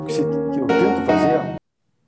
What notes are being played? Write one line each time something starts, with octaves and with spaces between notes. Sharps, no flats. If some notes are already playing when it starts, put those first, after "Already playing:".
Already playing: D#2
A#3
C#4
C#4
F2 F#4 A#4
F2
F#1 D#4 F#4
F#1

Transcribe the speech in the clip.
que, eu tento fazer